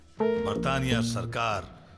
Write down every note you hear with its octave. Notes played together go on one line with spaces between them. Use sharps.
A3 A#4
A#1
A#2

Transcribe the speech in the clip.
बरतानिया सरकार